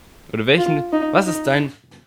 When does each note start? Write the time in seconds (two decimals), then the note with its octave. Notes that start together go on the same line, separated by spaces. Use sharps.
0.58 F4
0.92 D#4
1.26 D#4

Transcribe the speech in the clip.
Oder welchen, was ist dein,